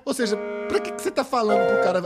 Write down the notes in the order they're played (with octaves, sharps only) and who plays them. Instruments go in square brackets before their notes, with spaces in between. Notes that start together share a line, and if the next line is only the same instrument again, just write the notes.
[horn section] G#3 A#3
[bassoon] C3 [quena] A#4 [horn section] F5